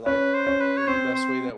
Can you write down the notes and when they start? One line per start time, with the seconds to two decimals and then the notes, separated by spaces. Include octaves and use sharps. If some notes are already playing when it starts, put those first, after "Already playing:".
0.06 C#4 B4
0.34 C5
0.47 C#4
0.61 B4
0.77 C#5
0.87 C4 C5
1.14 C5